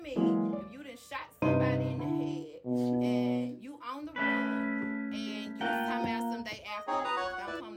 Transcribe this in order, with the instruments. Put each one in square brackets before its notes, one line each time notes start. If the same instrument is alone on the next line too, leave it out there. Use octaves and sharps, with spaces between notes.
[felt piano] E3 F#3 G#3 A#3
D5
G2 C3 D#4 B4 C6 D#7
D3 E4
[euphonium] B2
[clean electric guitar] A3 C#4 B4
[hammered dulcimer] A#3 A#5 [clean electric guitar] F4 F#5 G5
[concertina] D#5
C4 D#4 G#4 C#5
B4 A#5 D#6
C#5 F#5 C#6
F#5
E4 B4 D5